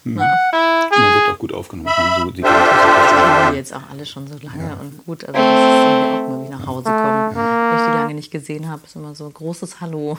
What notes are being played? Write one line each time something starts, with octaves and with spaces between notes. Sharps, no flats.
F#5
E4
G#4
E5 B5
D4 F4 G4 A4 C5 E5
A3 C4
A3
A#3